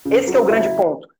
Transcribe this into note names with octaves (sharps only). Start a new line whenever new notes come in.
C#3
F#3
E4